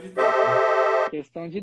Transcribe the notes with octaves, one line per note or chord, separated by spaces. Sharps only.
G4 A4 C5 D#5 E5